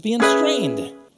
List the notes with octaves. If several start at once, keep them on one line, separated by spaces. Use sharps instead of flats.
C#4 G#4 B4 E5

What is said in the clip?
being strained.